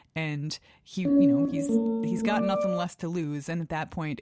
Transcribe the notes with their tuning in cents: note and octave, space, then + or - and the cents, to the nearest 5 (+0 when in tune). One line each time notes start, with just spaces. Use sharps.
C#4 +25
A#3 -45
D5 +10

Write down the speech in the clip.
And he, you know, he's he's got nothing left to lose and at that point